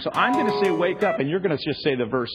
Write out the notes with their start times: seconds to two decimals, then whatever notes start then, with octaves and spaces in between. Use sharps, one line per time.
0.14 B3
0.33 G#3
0.48 F#3
0.64 D5
1.01 E5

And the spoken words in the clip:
So I'm going to say wake up, and you're going to just say the verse